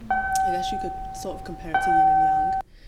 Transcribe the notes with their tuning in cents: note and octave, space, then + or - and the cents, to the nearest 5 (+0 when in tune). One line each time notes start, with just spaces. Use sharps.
G5 -40
G5 -35